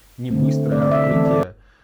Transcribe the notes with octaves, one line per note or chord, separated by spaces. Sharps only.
D3 A3 C4
C3 A3 C4 D5
D5
E5
E3 A3 C4 A4
D5